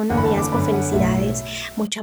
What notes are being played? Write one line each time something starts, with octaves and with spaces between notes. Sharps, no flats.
F#1 E2 D3 F#5
B5
A5
D6
F#2 D3 B3 B5
F#5
B1 A2 F#3 E5